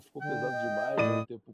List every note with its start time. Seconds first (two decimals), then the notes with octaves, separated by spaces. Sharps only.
0.21 D3 G5
0.51 D#5
0.98 A2 D5 D#6 D#7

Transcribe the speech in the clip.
ficou pesado demais, é um tempo